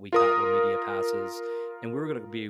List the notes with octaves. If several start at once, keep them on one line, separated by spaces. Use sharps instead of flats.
F4 A#4 D#6